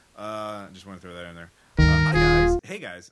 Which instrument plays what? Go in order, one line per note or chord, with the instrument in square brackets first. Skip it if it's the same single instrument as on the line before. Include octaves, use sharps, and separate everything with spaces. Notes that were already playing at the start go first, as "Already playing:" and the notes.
[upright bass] D2 G2 [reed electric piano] D#3 [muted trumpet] A#4
[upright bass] D#1 [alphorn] F4 [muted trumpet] G#4